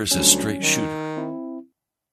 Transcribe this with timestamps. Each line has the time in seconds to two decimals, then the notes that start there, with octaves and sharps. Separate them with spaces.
0.11 D2 F#3 G3 C#4
0.60 D#3
1.17 C4 E4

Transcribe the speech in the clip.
is a straight shooter.